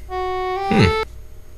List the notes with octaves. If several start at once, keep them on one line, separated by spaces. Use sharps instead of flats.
F#4
G4
A4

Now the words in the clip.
Hmm.